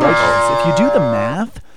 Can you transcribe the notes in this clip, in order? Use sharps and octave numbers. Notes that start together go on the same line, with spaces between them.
A#2